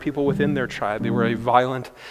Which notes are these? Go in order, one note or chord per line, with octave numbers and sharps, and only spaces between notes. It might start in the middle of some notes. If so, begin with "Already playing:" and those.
C2 C3 D#3 G3
B2 G3 A#3 D4